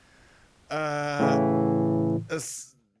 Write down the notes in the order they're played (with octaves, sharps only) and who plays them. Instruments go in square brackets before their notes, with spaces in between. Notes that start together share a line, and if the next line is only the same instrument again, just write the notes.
[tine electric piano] A2 C#3 E3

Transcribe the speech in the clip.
äh, es